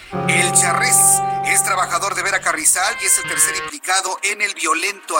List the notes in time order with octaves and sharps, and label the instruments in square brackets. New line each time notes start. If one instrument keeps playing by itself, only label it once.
[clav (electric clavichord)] C#3 F3 F#3 [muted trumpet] G4
[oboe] C5
[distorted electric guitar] D#3